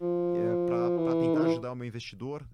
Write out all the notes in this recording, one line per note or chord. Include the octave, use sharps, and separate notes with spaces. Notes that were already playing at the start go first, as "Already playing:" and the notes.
Already playing: F3
E3
D#3
E3